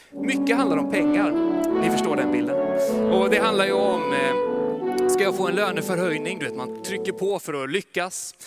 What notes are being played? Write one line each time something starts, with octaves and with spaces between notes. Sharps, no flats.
D2 D3 G3 B3 C#4
D2 C#3 G3 B3
F#2 D3 F#3 B3 D4
D2 D3 F#3 E4
B2 A3 F#4
G2 F#3 B3 D4
F#2 D3 F#3 A3 C#5
B2 A3 B4
A2 E3 G3 B3
D2 C#3 F#3 A3 B4
G2 F#3 B3
D2 C#3 E3 B3 A4
G2 E3 B3 F#4
D2 D3 G3 B3 G4
A2 E3 G3 B3 A4
B2 A3
A2 F#3 A3 A4
A2 F#3 B3